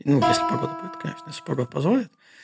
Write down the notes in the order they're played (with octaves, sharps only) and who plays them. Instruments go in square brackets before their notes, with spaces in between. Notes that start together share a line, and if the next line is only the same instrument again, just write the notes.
[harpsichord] E4 F5